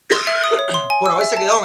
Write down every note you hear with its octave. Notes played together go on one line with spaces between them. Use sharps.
C6
E5
D#6
C#5
C6
G#5
E6
E5
A5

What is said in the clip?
por haberse quedado en